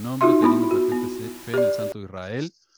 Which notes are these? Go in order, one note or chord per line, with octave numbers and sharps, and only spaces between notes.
D#4 F4 F#4 E5 C6
B3 E4 B5
F#4
B3
G4 D5